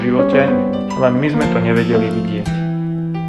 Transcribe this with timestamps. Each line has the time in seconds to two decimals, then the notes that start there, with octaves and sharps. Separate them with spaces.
0.19 C#4
0.33 C4
0.48 B3
1.34 A#3
1.92 A3